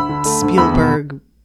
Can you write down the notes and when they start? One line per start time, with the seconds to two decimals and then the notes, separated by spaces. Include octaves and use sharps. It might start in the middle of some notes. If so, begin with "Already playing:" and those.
Already playing: D2 B5 E6
0.09 D3
0.25 A3
0.42 D2
0.57 E2 B5 E6
0.74 B2